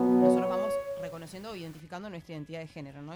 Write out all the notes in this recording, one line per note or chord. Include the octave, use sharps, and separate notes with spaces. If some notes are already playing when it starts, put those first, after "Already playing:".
Already playing: B2 F#3 B3
C#5